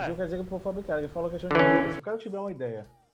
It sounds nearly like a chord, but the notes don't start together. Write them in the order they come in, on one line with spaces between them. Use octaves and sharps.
D3 E3 C#4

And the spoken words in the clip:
Isso não quer dizer que for fabricado. Ele falou questão de dinheiro. Se o cara tiver uma ideia